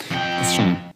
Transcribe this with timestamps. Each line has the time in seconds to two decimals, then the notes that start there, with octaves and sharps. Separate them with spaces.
0.11 F2 G5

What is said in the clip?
ist schon